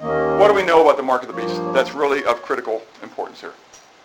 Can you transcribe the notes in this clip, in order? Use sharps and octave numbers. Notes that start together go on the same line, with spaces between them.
D#2 D#3 A#3 C#4 D#5
G2 F3 A#3 C#5
C5
C#5
C#5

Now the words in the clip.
what do we know about the mark of the beast? That's really of critical importance here.